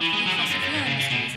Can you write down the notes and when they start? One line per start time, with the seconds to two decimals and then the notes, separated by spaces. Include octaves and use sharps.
0.01 E3
0.13 G#3
0.26 F#3
0.38 D3
0.50 F#2
0.62 F#2
0.74 G#2
0.86 C#3
0.99 C#3
1.10 B2